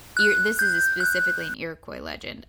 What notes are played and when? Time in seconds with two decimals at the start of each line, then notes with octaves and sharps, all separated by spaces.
0.17 F#6
0.59 G6
1.00 F#6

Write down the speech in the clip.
This is specifically an Iroquois legend.